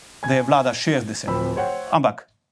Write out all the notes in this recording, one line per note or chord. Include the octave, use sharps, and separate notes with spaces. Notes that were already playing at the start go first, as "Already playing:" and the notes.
G#5 G#6
D1 F3 C4 B5 E6
C5 C#5 F#5 G5